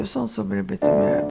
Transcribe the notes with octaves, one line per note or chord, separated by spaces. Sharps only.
D2 D4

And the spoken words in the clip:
jo sånn som det ble med